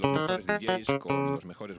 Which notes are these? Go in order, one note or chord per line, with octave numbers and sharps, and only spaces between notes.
C#3
D#3
F#3
G#3
F#3
C#3
C#3